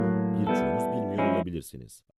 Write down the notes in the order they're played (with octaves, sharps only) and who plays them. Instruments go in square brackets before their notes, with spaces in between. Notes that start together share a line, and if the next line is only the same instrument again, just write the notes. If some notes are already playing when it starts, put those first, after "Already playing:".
Already playing: [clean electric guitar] A2 F#3 A#3
G3 B3 E4 A4
F3 G#3 C#4 E4